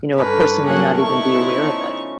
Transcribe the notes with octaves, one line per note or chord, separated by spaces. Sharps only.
G2 D3 C#4 A#4 B4
F#3 A#3 G#4 F#5
A3 B3 D#4 E4 C#6
C#3 F3 A5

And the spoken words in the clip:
You know, a person may not even be aware of it.